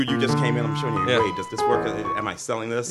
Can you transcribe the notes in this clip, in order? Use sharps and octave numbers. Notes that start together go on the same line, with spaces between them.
A#2
D3
D#6
B5
G#4
A1
C#6